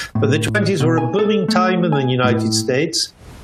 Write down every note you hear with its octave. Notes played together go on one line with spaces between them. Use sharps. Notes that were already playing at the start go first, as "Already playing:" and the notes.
A2
B2
G#5
A4
A3
G#5
A2